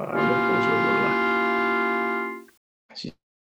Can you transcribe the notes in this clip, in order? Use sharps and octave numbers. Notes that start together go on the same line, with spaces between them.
A#3 C#4 E4 F4 G4